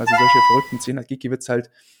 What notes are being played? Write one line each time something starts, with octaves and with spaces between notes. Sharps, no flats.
A5
F5
B5